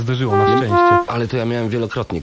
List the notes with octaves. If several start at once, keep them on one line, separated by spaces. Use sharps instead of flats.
G4
F4